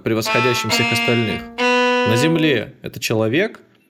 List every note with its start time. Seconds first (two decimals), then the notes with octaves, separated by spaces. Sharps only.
0.26 A3
0.69 A#3
1.58 B3